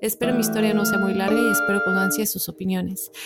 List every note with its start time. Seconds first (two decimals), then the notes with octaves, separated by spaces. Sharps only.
0.23 E3 G3 A3 F#4 G4 E5
0.59 A#4 E5 F5 F6
1.28 D4 G#4 A4 D5